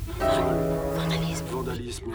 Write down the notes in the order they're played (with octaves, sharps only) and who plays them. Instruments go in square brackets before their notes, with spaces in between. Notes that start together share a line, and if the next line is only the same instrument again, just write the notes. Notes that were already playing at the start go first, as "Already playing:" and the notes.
[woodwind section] C#3 [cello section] E3 [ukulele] D#4 G4 E5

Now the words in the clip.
vol, vol, vandalisme, vandalisme